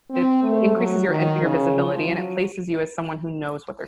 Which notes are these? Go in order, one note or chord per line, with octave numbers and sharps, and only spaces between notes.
C4
A3
F#3
D#3
C#3
F3
F#3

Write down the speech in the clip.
It increases your your visibility and it places you as someone who knows what they're